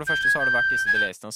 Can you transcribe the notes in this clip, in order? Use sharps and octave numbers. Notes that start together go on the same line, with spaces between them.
G6
G#6
G6
G#6
G6